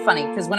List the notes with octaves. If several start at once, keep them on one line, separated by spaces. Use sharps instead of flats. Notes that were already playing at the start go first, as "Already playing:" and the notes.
Already playing: A#3 F4 A4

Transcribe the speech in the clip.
funny because when